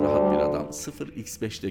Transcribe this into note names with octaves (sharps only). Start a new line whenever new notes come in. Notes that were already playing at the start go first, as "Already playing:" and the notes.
Already playing: D2 D3
G3